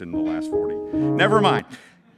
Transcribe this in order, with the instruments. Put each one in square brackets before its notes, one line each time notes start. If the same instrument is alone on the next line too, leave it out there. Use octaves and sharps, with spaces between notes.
[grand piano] D#4
G#4
[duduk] C#3 [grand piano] D#4
[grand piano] G#4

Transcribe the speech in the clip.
in the last 40. Never mind.